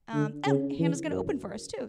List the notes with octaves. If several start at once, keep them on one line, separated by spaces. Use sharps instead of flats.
D3
C#3
E3
F#2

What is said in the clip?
Um, and Hannah's going to open for us too.